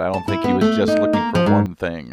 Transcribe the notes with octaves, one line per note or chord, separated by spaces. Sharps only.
A5
E4
B3
A3
D#4
A#3
F3
G#2